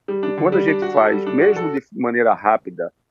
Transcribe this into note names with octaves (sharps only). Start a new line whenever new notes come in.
G3
D4
D3
G3
D4
F#4
A4
G3
D4
F#4
A4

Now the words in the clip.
que quando a gente faz, mesmo de maneira rápida